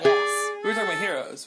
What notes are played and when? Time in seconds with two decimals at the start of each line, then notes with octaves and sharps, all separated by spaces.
0.05 G#4 D5
0.64 A4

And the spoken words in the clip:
Yes. We were talking about heroes.